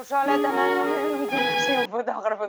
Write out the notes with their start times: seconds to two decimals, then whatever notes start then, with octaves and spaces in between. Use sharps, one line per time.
0.23 D4 G#4
0.53 F#4 A#4
0.87 G#4
1.32 B4 G#5